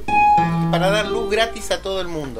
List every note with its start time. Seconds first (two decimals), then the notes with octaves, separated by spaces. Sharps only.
0.08 G#5
0.37 E3
1.05 G4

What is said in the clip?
Para dar luz gratis a todo el mundo.